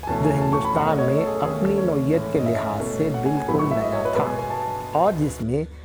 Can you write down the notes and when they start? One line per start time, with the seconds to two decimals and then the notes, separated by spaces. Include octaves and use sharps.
0.03 G#5
0.07 E2 B2 A3 C#4 A5
0.25 G#5
0.41 A5
0.53 C#6
0.65 B5
0.76 B2 A3 C#4 F#5
0.87 D#5
0.99 C#5
1.18 A4
1.27 G#4
1.35 A4
1.44 D#2 D#3 A3 C#4 G#4
1.61 A4
1.78 C#5
2.12 A2 E3 G#3 C#4
2.39 D#5
2.46 E5
2.80 B2 A3 C#4
3.14 F#5
3.25 G#5
3.37 G#5
3.48 A2 F#3 B3 B5
3.59 C#6
3.71 E5
3.82 D#5
3.93 C#5
4.05 B4
4.16 B2 G#3 B3 B4
4.27 G#5
4.39 G#5
4.50 A5
4.62 A5